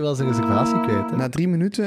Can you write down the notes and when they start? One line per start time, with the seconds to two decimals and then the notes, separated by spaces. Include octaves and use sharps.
0.18 A#3 E4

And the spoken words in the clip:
wel zijn reservatie kwijt. Hè? Na drie minuten...